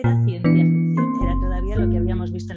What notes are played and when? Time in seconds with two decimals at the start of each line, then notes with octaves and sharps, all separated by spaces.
0.04 A#2
0.44 E3 B3 D4 C#7
0.97 A#3 C4 C6
1.21 F#1
1.75 G2 A3 F4